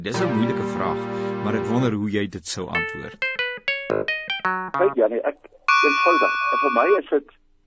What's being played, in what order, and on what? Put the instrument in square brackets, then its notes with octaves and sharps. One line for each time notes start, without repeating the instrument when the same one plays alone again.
[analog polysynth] A#2 G3
[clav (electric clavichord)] A4
C5
B4
C#5
G#1
D#5
G5
F#3
C#3
[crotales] C#6 D6 F#6 D7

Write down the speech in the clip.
Dis 'n moeilike vraag, maar ek wonder hoe jy dit sou antwoord. Kyk Janie, ek eenvoudig. Vir my is dit